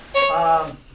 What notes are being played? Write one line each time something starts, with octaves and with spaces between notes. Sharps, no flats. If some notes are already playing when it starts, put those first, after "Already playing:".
C#5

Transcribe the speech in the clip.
Um,